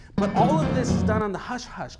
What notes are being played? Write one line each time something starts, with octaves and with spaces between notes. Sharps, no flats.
G3 G#3
D#3 F#3 A3
D1 A#1 F2 C4
F2 A#2 F#3